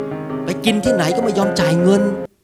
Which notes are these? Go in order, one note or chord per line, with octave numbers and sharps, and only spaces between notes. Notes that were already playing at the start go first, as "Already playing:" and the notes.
Already playing: C3 D#3 G#3 C#4 G#4
D#3
C3 G#4
C#4
F3 C#5 F5
C#3 C5 D#5
F2
F#5
G#3 C#5 F5
F3 C5 D#5
C#3 C5
F2 C5
G#3 C5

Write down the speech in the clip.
ไปกินที่ไหนก็ไม่ยอมจ่ายเงิน